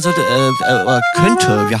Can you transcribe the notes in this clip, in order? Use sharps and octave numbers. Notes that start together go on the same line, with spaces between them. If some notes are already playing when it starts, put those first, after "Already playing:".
C5
C#6
F#5
F#5
F5
F4
F#4
G#4